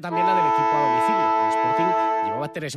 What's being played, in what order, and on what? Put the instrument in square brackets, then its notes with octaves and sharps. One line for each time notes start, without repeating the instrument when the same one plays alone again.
[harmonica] E4 A4